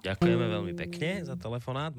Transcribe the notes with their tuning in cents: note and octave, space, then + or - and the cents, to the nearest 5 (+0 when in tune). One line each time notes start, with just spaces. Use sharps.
F3 -15